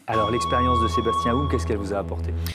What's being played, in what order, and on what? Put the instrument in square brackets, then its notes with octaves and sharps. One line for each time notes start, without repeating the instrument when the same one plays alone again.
[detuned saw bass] E2 [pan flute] C#6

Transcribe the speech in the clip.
Alors l'expérience de Sébastien Houm, qu'est-ce qu'elle vous a apporté?